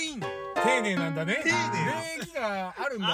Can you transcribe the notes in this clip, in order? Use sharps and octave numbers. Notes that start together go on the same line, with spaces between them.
G4 B4 C#5
F4 A4 A#4 C5 D#5 F5
C#4
A#2 G#3 A#5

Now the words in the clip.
いいんだよ。丁寧なんだね。丁寧な礼儀があるんだね。